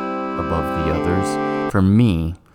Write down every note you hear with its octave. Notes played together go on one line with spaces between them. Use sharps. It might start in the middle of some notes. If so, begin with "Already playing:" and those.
Already playing: G3 C4 E4 G4 C5
D3 A3 C4 G4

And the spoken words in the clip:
above the others? For me,